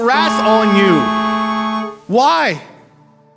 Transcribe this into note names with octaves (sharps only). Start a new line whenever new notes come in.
A3 G#4 C#6